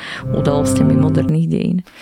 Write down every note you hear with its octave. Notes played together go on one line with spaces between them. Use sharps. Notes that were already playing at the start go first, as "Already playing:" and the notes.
G1 C3